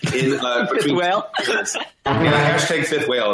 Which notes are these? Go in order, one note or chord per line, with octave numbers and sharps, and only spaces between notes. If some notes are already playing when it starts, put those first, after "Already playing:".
C#3
A2
E3
D3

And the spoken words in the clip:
In uh, fifth whale. yeah, hashtag fifth whale.